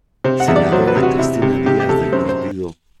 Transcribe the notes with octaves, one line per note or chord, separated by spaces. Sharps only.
C3 C5
F#5
E2 E5
D5
F#3 C5
B4
C3
F#4
C3 E4
C3
C3 G4
G4
C3 A4
F#2 C5
C5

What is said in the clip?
senadora Cristina Díaz del Partido